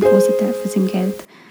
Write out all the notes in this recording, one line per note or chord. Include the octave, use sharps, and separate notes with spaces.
G#4 C5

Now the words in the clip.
großen Teil von seinem Geld,